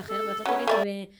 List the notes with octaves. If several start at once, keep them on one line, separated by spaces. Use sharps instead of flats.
A4
F#3 B3 C#4
A3 C#5 D5 E5